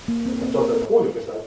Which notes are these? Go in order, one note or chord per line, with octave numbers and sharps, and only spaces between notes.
A#3
C4
C4
A#4